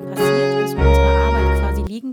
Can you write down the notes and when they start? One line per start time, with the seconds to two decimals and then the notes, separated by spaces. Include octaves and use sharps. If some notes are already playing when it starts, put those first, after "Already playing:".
Already playing: C#3 F#3 C#4
0.17 C#3 F#3 C#4 G#4
0.77 C#2 C#3 F#3 C#4 A#4
1.37 C#2 C#3 F#3 C#4